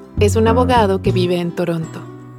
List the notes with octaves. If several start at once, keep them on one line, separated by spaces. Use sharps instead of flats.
F#2
F2
F#2
A#2